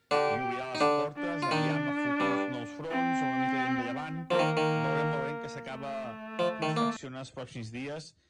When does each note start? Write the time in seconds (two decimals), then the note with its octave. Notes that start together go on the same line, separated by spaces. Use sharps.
0.11 D3 D4 G4
0.75 D#4
0.80 D3 D4
1.16 D4
1.42 F4
1.51 D#3 D4 D#4
2.20 G2 G3
2.90 C4
4.30 F3 A#3
4.39 D#3
4.57 D#3
5.69 A3
6.39 F3
6.62 D#3
6.77 A#3